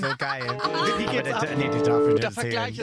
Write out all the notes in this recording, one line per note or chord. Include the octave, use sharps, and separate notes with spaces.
G#3
D#3 F3 C4
A5
G2 D3 E3 G3
A4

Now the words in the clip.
so geil. Wie- wie Aber geht's der, ab? nee, die darf ich nicht Der erzählen.